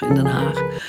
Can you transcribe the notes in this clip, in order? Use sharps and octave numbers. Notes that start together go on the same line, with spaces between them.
G#4
C#2 C#3 F3 A4
G#4
B4
A#4
B4